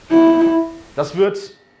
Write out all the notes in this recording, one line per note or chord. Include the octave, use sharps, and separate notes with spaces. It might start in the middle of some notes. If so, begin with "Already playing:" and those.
E4